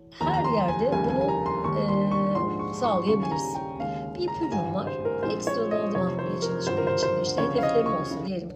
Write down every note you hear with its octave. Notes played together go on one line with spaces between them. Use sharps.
F1 D#2 D#3 A#5
A#5
C6
G#5
F1 D#2 C#3 G3 A#3 G#5
G#5
G#5
A#5
C6
D#2 D#3 G3 C#6
C6
C#6
A#1 G#2 F3 G#3 C6
C#6
C#6
D#2 C#3 G3 C#6
G#5
A#5
G5
D#2 C#3 G#3 F5
A#5
A#5
G#1 G2 G3 G#5
C5
A#4
A#1 A#2 F3 G#3 C4 C5
C#5
D#5
F1 F2 C3 C#5
C5
A#4
G#1 G2 F3 C5
A#4
C5
C5
F2 C#3 F3 C#5
F5
D#5
C#6
C#3